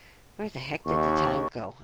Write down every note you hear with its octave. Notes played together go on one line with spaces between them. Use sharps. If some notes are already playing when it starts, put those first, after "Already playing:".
D#2 C#6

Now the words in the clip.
Where the heck did the time go?